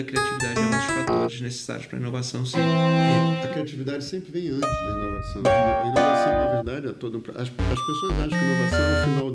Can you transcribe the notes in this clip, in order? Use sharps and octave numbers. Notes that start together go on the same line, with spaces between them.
G#4
A5
A3
C#4
E4
A#1
E3 C4
D#5
A#3 C#5 G5
B3 F4 D5 D#5 G5
A#1 F#2
D6
G1
F3 A#6
E2 D5 F6
D3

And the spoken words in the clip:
a criatividade é um dos fatores necessários para a inovação, sim. A criatividade sempre vem antes da inovação. Uhum. A, a, inovação, na verdade, é todo um, as, as pessoas acham que inovação é o final